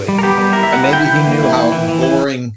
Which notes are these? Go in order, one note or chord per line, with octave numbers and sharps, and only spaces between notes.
G3
A#4
B3 G4
G3
E4 A#4
E5
E4
F#5
E4
G5
E4
E3
A#3
E4
E4
E3
E3
E4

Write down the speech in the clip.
it. And maybe he knew how boring